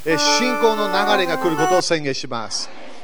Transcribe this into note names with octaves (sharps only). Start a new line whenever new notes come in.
D4
A4 D6
D4
A4
D4
F#4
C4
C4
A4
F#4 F#6